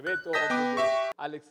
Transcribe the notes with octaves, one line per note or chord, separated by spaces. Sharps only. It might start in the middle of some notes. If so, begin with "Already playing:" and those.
F#6
D#5 A5 D#6 G6 A#6 B6
B3 G5 D6
G4 E5 C#6